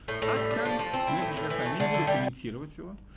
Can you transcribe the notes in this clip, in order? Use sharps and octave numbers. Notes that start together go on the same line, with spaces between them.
A2
A2
G3
D4
F3
F3
C4
E4
A2
A2
E3
A3
D3
E4
G3